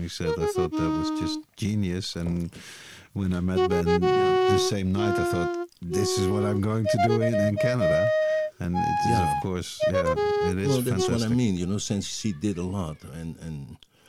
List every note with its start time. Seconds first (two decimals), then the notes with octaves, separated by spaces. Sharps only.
0.23 A#4
0.39 G#4
0.54 F#4
0.71 D#4
3.55 F#4
3.69 G#4
3.85 G#4
4.01 F#4
4.95 F4
5.90 F#4
6.85 D#5
6.97 F5
7.08 G#4
7.21 D#5
7.32 D#5
7.56 D#5
7.80 D#5
8.74 G#5
9.80 D#5
9.93 C#5
10.04 C5
10.16 G#4
10.63 G#4
10.96 F#4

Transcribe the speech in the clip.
He said I thought that was just genius. And when I met Ben Yeah. the same night, I thought this is what I'm going to do in, in Canada. And it is Yeah. of course, yeah, it is well, that's fantastic. what I mean. You know, Sensi did a lot, and and